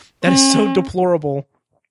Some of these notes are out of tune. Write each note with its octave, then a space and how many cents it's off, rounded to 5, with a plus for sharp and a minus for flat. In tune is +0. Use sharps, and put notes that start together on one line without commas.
C#4 -45